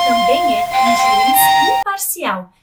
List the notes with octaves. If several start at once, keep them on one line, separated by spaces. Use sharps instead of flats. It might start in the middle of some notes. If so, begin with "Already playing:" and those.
Already playing: F5 C6
G5 C6
F5
G5
A#5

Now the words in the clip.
também é um juiz imparcial